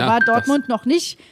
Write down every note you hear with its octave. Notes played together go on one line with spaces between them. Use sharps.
G6